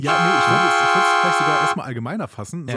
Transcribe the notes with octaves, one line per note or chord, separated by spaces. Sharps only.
F4 G#4 G5 C6 C#6 E6